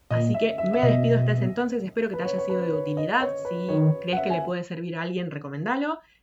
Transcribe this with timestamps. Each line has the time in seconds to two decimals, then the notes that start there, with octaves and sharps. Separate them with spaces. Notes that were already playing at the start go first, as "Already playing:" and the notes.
0.11 A#2 D#5
0.34 E5
0.58 E5
0.73 E5
0.82 B2 D#5
2.13 B4
2.25 C#5
2.38 C#5
2.49 B4
2.73 C#5
2.97 D#5
3.21 C#5
3.45 B4
3.69 D#3 C#5
4.12 F#5
4.17 E5
4.30 G#5